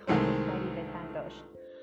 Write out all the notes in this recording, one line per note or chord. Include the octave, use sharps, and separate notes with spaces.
C2 D#3 G#3 A3 C4